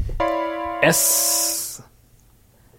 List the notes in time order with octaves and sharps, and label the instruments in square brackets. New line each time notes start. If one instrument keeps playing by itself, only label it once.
[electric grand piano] E4 C#5 D5 F5 B5 C6